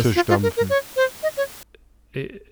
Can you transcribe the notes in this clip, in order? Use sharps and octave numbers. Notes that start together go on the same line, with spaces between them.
F4
F4
A#4
A#4
C#5
C5
D#5
C#5